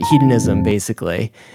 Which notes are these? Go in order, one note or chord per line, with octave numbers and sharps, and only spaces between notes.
A#5
D#3 A5
C3
F2